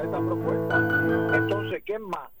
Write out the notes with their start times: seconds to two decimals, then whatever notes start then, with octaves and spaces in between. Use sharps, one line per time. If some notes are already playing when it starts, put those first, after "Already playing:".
Already playing: A2 E3 A3
0.12 A2
0.41 E3 A3
0.70 A2 F#6
0.90 F#6
0.99 E3 A3
1.09 G6
1.29 A2 F#6